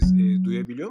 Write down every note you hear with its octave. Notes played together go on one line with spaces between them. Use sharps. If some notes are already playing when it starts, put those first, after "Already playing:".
F#3